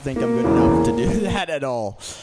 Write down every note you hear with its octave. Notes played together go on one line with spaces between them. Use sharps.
A#3
E1 E2 C#3 E3 A#3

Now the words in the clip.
think I'm good enough to do that at all.